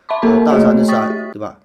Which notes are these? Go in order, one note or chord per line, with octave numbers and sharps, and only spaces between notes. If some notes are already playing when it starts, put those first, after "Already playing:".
E5 A5 B5 C6 D6
A#3 A4 A#4 A#5 D6
A3 F#4 G#4 C#5 D#5
G5 C#6 D#6 A6 B6
G4